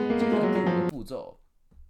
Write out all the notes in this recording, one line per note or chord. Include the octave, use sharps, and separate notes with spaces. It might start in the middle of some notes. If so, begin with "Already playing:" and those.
Already playing: G#3 B3
A#3
A#3
G#3
F#3
F#3
F3